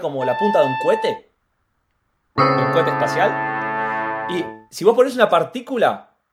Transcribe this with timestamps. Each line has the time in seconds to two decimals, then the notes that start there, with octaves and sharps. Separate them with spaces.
0.21 A5
2.38 A2 C#3 C4 B4 A5 C#6 D#6 E6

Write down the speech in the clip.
como la punta de un cohete, de un cohete espacial. Y si vos pones una partícula,